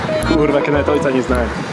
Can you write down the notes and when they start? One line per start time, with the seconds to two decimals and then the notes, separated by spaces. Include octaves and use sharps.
0.08 D#4 D#5
0.28 D#4
0.48 A#4
0.61 B4
0.68 A#4
0.74 C#5
0.87 E4 B4
1.07 B4